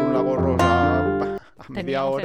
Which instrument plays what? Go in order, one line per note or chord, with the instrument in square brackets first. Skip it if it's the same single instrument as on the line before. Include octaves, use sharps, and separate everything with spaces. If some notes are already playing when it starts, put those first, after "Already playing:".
Already playing: [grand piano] D3 [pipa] E4
[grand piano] G3
F2
[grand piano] F2 [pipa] F4
[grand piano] D3
G3